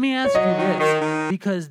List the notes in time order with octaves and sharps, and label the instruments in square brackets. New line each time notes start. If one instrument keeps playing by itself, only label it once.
[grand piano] C#5
[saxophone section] F#3 [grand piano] D#5
[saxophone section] D#3
D#3
D#3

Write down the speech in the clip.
me ask you this because